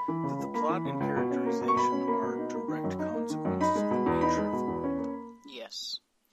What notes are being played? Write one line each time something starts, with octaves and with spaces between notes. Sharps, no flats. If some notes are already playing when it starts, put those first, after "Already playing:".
Already playing: B5
E3
C#3
C#2
A#3 B5
E3
C#3
C#2
B2
C#4
A#3
B2
C#6
B2 B5
C#4
A#3 B5
B2
D#4
A#3
D#3
F#2
D#4
A#3
D#3
F#2
D#4 B5
G#3
B2
E2
D#4 B5
G#3
B2
E2
C#4
A#3